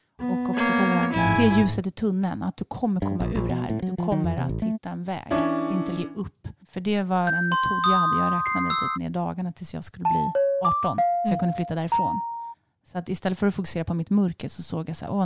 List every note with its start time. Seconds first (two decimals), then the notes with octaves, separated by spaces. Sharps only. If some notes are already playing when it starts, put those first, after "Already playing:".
0.20 B3
0.56 A#3 C#5
1.13 A1 G#2 E4 G#5
3.02 G2
3.20 A#1
3.35 A#1
3.49 B2
3.70 A2
3.82 F#3
3.98 F3
4.12 D#3
4.24 F2
4.37 C3
4.49 A1
4.62 A3
5.31 E3 C#4 D4 E4
7.27 G6
7.52 C6
7.84 D#6
8.46 C7
8.70 E6
10.05 A5
10.35 C#5
10.65 D6
10.98 F5
11.92 A#5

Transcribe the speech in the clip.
Och också våga se ljuset i tunneln. Att du kommer komma ur det här. Du kommer att hitta en väg. Att inte ge upp. För det var en metod jag hade. Jag räknade typ ner dagarna tills jag skulle bli 18. Så Mm. jag kunde flytta därifrån. Så att istället för att fokusera på mitt mörker så såg jag så här, åh